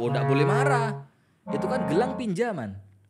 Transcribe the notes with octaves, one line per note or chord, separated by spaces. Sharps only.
C#3
F2 D#3 F3 F#3 G#3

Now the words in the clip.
Oh, tidak boleh marah. Itu kan gelang pinjaman.